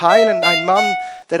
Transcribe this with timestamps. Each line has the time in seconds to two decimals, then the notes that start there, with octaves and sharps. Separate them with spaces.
0.09 E5
0.43 F5
0.76 F#5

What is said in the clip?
heilen. Ein Mann, der